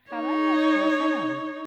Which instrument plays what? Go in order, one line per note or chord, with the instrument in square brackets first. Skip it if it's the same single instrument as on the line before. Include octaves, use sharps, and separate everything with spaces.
[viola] D#4 C#5